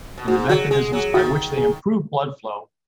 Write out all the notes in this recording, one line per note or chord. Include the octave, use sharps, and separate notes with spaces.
B2
G#2 F#4
F#3 F#4
G#3 G#4
F#3 G#4
D#3 F#4
G#4